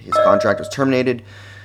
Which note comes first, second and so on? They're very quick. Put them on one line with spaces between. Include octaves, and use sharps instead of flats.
E6 D#5 D5